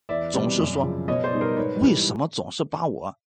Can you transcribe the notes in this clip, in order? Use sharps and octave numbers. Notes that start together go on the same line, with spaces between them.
E2 D5 E5
B2 G3 C4
F#2
C#3 F3
B2 C#5 D#5
C5 D5
G3 B3 D#4
A#4 C5
G#2 B4 C#5
E3 G3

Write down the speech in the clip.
总是说，为什么总是把我